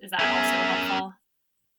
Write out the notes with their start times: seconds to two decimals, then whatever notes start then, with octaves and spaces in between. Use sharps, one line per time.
0.19 B3 C#4 G#4 A#4 E5